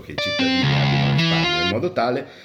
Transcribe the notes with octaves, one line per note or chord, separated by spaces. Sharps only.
D5
C4
C#2
E3
F4